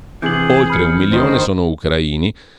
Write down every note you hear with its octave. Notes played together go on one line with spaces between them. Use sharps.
C3 E3 G#4 G6 F#7
B5 F6 C#7
D2 D#3 C5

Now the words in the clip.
Oltre un milione sono ucraini,